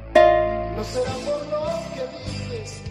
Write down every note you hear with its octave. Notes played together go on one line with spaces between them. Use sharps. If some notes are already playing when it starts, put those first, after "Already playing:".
F4 D#5 F5